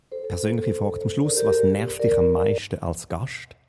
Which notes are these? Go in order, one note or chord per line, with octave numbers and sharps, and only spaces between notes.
A4 C5
A4 C5
A4 C5
A4 C5
A#4 D5
G4 A#4
G4 A#4
A#4 D5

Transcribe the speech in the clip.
Persönliche Frage zum Schluss. Was nervt dich am meisten als Gast?